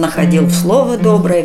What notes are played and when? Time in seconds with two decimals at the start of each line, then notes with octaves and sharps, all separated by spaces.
0.15 F3
0.99 F3